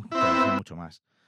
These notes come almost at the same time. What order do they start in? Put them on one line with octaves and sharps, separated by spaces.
E4 C4 E5 B3